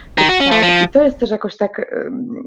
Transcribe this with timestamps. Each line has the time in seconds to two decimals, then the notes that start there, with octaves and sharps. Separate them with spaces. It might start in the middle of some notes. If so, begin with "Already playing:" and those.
0.18 D#3
0.29 F#4
0.40 C#4
0.51 A3
0.63 F3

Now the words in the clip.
tych ścian. I to jest też jakoś tak.